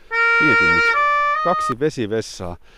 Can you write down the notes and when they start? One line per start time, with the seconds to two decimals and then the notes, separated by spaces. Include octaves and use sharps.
0.13 A#4
0.94 D5
1.35 D#5